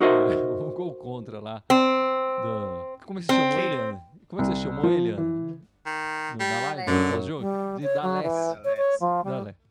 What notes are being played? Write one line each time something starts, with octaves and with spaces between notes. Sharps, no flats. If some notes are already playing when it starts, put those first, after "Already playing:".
D#4 F#4 A#4 C5 D#5 E5
C4
C4
C2
F3
E3
D#3
G3
F#2 D3
G3
C#5
F#3
E3
C#5
C#5
F3
G3